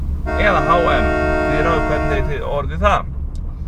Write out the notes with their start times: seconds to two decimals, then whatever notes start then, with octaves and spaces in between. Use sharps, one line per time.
0.26 A3 D#4 F#4 F5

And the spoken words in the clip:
eða HM því ráðu hvernig þið orðið það